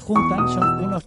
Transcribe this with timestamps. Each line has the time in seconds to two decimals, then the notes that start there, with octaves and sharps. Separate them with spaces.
0.15 E2 C#6
0.38 B2 D#6
0.62 E2 E6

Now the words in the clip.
juntan son unos